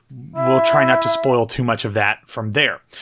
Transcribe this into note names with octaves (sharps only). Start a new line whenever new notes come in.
E4 E5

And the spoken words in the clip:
We'll try not to spoil too much of that from there.